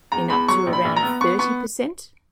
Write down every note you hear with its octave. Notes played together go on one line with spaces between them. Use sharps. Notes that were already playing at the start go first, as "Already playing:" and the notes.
E2 A#5
E2 B5
F#3 C#6
A#1
B5
A#1
A#5
B3
B3 C#6
B3 C#6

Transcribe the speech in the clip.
in up to around 30%